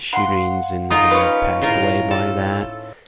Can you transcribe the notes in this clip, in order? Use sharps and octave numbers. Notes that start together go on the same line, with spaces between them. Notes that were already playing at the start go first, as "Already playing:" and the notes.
F5 F#5 C6
D#4 F4 A#4 D#6
C#4 B4
A2 F4 A#4
A4